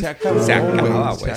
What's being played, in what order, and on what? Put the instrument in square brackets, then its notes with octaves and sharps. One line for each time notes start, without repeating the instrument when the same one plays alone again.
[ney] A4
[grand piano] A#2 F#3 A3 [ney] G#4
[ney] A#4
[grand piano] A#2 F#3 A3